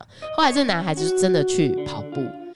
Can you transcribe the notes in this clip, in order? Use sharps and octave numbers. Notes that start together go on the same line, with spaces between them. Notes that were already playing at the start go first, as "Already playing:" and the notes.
D#5
C#5
C#4
F#4
D3
F4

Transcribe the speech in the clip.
嗯、后来这男孩子就真的去跑步，